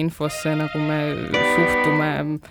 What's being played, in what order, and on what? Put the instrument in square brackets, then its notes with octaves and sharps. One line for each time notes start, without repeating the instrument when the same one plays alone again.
[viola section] D#5 F5
[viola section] G3 D#4 G4 [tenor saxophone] B3 [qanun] D5 [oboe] B5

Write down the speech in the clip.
infosse, nagu me suhtume